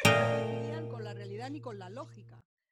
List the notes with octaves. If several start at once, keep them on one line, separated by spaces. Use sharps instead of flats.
A#2 A3 D#5 F5 G5 A#5